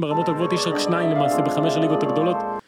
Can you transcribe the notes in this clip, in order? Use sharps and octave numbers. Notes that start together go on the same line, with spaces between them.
B2 G#3 A4
A#4
C5
C#5
D5
D3 G3 D#5
D5
E5
F5
C3 F3 G#3
E5
D#5
A#2 F3 G#3 D5
C#5
C5
A4